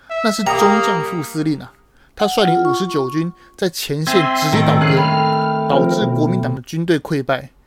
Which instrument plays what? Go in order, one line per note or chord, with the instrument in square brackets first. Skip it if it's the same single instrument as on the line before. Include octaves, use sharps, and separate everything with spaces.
[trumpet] E5
[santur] G3 D#6 [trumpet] A#3 [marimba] G5 [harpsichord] A#5
[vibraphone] F#5
F4
C#6
[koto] C4 [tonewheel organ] E5 G#5 C6
[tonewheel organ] A2 A4 [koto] D#3 [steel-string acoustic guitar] G5 A5
[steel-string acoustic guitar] F2 A3 C#4 [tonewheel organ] F5 G#5 F#6
[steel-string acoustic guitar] A3 [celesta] G5 B5 [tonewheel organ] F6
[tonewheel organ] F3 C4 A#4
B2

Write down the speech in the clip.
那是中将副司令啊。他率领五十九军在前线直接倒戈，导致国民党的军队溃败，